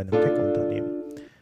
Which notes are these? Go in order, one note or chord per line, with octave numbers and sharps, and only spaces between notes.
D4 F4 A4